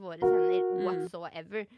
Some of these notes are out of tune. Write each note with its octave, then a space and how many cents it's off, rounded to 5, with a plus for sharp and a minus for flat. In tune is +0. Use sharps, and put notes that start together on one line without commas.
F#4 -15 A#4 -5